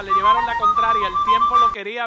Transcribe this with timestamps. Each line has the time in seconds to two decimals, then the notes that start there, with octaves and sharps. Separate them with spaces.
0.10 D6
0.23 C6
0.36 A#5
0.49 A#5
0.62 D#6
0.75 D6
0.88 D6
1.01 C6
1.14 D6
1.27 C6
1.40 D6
1.53 D6